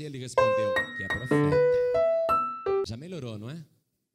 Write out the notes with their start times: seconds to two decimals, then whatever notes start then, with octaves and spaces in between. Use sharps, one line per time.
0.38 C5
0.76 A#6
1.10 A#6
1.31 D3
1.52 B4
1.94 E5
2.29 E6
2.66 G4